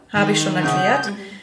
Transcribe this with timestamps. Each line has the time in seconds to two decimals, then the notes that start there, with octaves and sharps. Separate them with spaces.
0.15 D#3
0.62 C#3 C4 F#5 D#6 G6